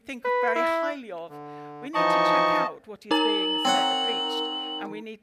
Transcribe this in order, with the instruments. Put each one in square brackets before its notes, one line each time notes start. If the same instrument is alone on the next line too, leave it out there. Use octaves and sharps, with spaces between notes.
[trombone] B4
E4
[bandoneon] D3
[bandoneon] E3 F3 D#4 [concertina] D#5 A5 [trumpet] C#6
[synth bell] D#4 A#4 A#5 [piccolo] F#7
[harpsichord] C4 C#5 F#5